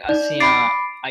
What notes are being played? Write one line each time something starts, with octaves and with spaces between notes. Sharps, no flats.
D#4 D5
B5 D6 A6 C7 D7